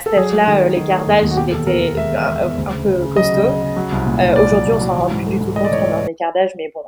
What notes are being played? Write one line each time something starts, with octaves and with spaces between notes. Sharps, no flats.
A4
F#3 G#4
A3
D#3
A3
D#3
A3
D#2
D#2
F#4
B2 G4
E2 A4
E2 A#4
E2
G#3 E5
E2
G#3
E2
D2
C#3
C#3
C#3
F#3 D#5
C#3
C#3
C#3
F#3
C2
A#2
C2
C2 D5
F#3
C2
F#3
E3
G#2
A3
G#2
A3 D#5
D5
E3 C#5
D5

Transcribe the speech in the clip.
cet âge-là, l'écart d'âge, il était un, un peu costaud. Aujourd'hui, on s'en rend plus du tout compte qu'on a un écart d'âge, mais bon,